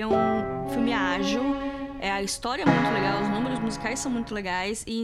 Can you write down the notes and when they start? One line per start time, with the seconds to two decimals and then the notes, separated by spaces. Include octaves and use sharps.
0.11 G#2 C3 F3 G4 E5
0.65 C#4
2.66 C#3 E3 G#3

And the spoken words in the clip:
é um filme ágil. É, a história é muito legal, os números musicais são muito legais e